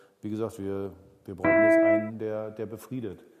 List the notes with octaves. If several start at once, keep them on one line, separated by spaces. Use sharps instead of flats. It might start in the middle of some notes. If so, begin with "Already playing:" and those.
E4